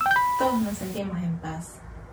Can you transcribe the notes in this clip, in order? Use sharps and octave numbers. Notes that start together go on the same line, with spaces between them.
E6
G5
G6
B5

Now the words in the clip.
todos nos sentimos en paz.